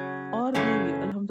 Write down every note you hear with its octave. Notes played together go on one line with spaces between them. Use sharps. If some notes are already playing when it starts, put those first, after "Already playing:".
Already playing: C#3 F#3 C#4
F#2 C#3 E3 A3 C#4